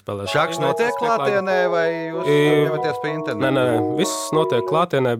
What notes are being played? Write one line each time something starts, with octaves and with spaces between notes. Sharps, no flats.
C#5 E5 G#5 C#6
A#4 E5 G#5
C#5 G#5 B5
C#5 F#5 C#6
G#4 C#5 E5 G#5
B4 E5 A#5
F#4 C#5 E5 B5
F#4 A#4 D#5 F#5
B4 F#5 B5
D#4 A#4 E5 A#5 C#6
D#4 G#4 D#5
D#4 F#4 A#4 D#5 F#5
C#5 E5 A#5 C#6
F#4 A#4 E5 B5
F#4 C#5 G#5